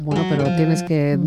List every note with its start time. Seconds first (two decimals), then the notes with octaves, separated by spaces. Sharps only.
0.11 G#3
0.16 F#3
0.39 D#3
0.45 F3